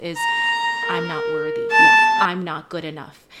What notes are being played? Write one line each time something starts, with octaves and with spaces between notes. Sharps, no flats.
A#5
A#4
A5